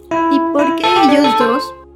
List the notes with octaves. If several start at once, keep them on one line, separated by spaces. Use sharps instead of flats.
E4
E4
A4
G4
D4
A4
C5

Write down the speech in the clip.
¿Y por qué ellos dos?